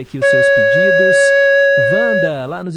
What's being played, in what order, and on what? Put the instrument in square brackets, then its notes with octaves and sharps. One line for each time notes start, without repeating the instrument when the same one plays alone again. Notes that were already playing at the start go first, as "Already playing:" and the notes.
[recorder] C#5